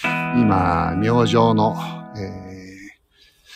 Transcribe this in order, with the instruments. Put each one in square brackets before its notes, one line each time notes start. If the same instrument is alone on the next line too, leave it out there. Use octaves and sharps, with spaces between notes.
[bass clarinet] E3 [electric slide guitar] G#3 B3 E4